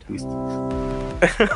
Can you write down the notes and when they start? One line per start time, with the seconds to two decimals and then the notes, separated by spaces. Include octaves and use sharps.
0.14 C3 G3 C4 E4